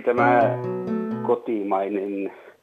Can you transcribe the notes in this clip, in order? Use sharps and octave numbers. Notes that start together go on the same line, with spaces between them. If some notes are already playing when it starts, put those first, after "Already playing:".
B2 C#4
B2
F#3
A3
B2